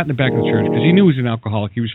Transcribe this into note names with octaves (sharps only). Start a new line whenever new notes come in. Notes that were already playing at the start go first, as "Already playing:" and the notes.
A#2 D#3 F#3 A#3 G#4